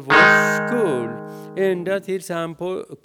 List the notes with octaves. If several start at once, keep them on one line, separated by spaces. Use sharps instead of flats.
D#3 G#3 D#4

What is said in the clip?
vår skull. Ända tills han på